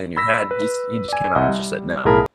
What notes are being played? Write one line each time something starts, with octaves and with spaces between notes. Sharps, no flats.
B5 E6 A#6 B6
B4
D5 G#5
C2 D#5 E5 F#5
G3
B1 A2 G#4 A#4 A5 B5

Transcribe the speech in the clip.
in your head?" He's he just came out and just said no,